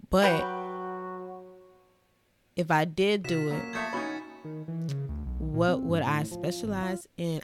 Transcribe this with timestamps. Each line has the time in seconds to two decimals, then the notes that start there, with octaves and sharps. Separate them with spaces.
0.22 F#3 G3 F#4 B4 G5
3.24 C3 F4 F#4 B6 E7
3.51 F#3 A#3 C#4 A#4
3.73 F3 A3 E5 G#6 A6 C#7
3.93 E3 C#4 D#4 F#4 B5
4.44 D#3
4.68 E3
4.88 C#3
5.09 D2
5.26 B1
5.54 A#2
5.68 C4
5.89 G2
6.06 A2
6.31 F3
6.64 G#1
6.83 F4